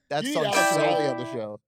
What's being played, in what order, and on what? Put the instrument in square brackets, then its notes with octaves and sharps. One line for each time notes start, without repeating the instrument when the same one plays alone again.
[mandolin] E4 D5 G5